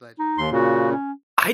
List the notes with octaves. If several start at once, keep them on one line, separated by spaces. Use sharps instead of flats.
D#4
D#2 C6
A#2 C#3 F#4
C#4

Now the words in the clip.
Ledger. I